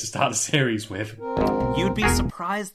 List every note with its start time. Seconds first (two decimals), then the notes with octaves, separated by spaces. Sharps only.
1.20 C4 A#4
1.37 G#1 G#2 F3 D4
1.60 B1
2.02 E1 A1 F#4 G#4 A#4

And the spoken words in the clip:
to start a series with. You'd be surprised